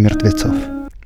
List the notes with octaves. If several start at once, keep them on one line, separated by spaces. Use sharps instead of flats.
D#4
C#4